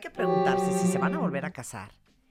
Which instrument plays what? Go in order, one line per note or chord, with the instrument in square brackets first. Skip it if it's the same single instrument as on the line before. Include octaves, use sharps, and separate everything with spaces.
[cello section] F3 F#3 [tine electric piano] F#4 C#5 [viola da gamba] G4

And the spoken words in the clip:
que preguntarse si se van a volver a casar.